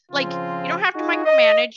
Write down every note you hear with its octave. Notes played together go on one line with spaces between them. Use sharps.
C#3 F3 C4 F4
D#4 F4 F#4 G#4
D#5